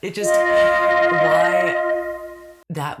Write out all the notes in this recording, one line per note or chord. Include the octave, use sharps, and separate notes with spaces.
F4 D#5